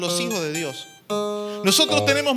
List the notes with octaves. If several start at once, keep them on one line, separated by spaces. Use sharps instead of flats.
F3
G#5
G5
G#3
G4
G#2
A4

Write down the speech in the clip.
los hijos de Dios, nosotros tenemos